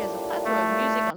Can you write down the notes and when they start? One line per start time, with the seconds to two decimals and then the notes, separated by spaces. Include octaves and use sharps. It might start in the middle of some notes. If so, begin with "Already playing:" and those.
Already playing: A2 G3 A#3 D4 F4
0.45 A3